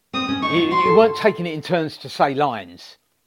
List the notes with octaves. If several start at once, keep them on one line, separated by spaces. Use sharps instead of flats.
C4 D#6
C#4
D#4 C#6
F4
F#4 C6
A4